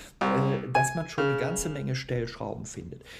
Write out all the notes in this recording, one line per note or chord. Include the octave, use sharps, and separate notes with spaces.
C2
G#5
C#3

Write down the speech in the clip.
äh, dass man schon eine ganze Menge Stellschrauben findet.